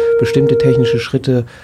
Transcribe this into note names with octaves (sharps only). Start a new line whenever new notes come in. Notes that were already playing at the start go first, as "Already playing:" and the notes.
Already playing: A#4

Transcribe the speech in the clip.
bestimmte technische Schritte